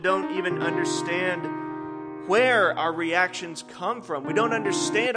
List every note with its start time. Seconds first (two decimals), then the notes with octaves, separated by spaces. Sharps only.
0.08 D4
0.23 D#4
0.37 F4
0.50 C3 D#3 G4
0.62 D#4
0.73 F4
0.97 D#4
1.20 D#4
1.44 D#4
2.38 B2
4.24 C3 D#3 D4
4.37 C4
4.48 D4
4.65 F4
4.72 D#4
4.85 D#4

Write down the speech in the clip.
don't even understand where our reactions come from. We don't understand